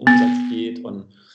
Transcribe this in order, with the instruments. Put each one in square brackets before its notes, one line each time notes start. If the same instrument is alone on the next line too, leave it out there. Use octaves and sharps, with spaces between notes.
[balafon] B3